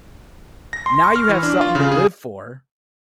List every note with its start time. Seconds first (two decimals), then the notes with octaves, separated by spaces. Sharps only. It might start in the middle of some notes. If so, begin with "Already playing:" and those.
0.73 A#6
0.86 C6
1.04 C#6
1.16 F6
1.29 E3
1.43 D4
1.61 F4
1.75 C#3
1.92 G#4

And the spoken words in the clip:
Now you have something to live for.